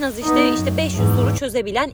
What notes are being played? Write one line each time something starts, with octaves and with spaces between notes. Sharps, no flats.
B3 D#4
F#2
E2 G#2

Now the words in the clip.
az işte işte 500 soru çözebilen